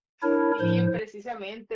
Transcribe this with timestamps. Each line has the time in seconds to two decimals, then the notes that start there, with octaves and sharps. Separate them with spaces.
0.23 D4 E4 A#4 C#5
0.60 A2 F3 C5